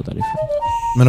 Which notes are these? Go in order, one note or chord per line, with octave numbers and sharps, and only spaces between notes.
A5
D#5
D5
A#5
A#5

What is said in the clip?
därifrån. Men